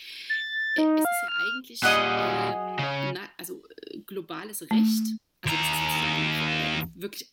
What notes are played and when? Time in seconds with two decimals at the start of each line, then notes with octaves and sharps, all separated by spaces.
0.30 A6
0.78 D#4
1.05 F5
1.28 F6
1.84 A#2 G3 G#4 D#5 F#5
2.79 C#3 C#4
4.71 A3
5.46 D#2 A#5